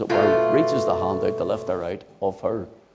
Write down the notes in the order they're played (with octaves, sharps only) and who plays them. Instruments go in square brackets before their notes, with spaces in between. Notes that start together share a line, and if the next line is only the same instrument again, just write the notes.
[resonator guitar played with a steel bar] G2 B2 A3 F4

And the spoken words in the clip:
it were, reaches the hand out to lift her out of her